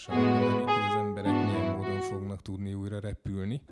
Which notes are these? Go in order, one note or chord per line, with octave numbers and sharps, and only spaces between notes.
A2 G#3 B3 F#4 G#4
B4
G#4
G#2 E3 B3 D4 F#4
E4
F#4